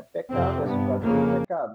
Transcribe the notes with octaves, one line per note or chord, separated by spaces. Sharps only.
F2 C3 C4
G2 B3
F2 C#3 A#3